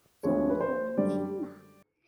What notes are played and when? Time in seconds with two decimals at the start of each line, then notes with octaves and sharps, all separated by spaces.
0.23 D2 D3 F3 G#3 C#5
0.50 B4
0.61 C5
0.97 F#2 D3 G3 D5